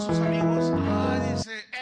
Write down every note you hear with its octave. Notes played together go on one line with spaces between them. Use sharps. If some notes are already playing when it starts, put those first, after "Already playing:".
Already playing: G#3
E3
E4
E3
B3
F#2
G#3
B3
C#3